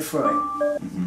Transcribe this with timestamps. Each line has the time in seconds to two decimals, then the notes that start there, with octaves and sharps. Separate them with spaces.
0.24 D4 D6
0.61 D5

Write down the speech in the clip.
Freud. Mm-hmm.